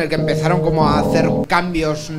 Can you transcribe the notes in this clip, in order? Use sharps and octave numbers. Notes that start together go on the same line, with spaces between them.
D#3
D#1 C2 C#3 G#3